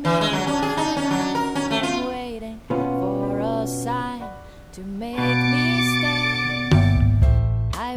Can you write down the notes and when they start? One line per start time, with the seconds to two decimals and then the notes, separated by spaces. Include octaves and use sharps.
0.05 E3
0.21 G#3
0.33 F#3
0.47 C#4
0.62 G#4
0.77 D#4
0.97 C#4
1.11 F#3
1.35 A#4
1.55 C#4
1.71 A3
1.83 F4
2.70 B2 B3 C#4 F4
5.18 B2 B3 D6 A6 C#7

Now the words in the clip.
meanwhile, I am waiting for a sign to make me stay. I